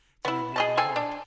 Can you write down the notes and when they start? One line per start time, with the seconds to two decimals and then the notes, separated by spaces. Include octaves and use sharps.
0.25 B3 E4
0.56 G#4 D#5 A5
0.77 C4 A4 G#5
0.96 D4